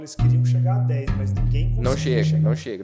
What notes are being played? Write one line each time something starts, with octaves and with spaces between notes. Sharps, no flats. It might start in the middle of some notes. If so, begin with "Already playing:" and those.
B2
G2
D#1
F#2 D#3